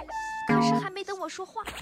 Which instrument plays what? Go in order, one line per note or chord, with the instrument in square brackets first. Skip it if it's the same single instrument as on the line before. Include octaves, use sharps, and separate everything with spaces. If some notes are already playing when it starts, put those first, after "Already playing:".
[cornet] A5
[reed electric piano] D#3 C#4 G#4 [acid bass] A#3 [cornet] B5